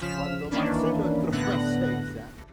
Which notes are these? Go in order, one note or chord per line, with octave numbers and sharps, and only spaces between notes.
C#3 F3 F6 B6 E7
D#3 E3 A#3 C#4 D4 B4
A2 D3 B3 F#6 A#6